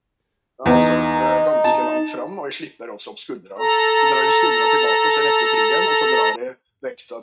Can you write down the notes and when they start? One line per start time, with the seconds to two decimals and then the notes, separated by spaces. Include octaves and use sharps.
0.66 E2 D#4
1.64 A5
3.58 A4 A#5